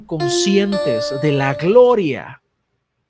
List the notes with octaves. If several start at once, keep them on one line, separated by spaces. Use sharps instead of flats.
F4
D4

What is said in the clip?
conscientes de la gloria